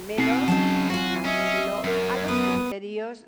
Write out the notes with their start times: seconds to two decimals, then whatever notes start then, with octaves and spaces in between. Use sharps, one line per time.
0.18 B2 C4 C7
0.48 C#3 F#3 C#4 D#4 A5
0.90 F#3 F4 F#4 G#5
1.25 C#4 D#5 E5
1.84 F#2 A#4
2.28 B3 B4 D#6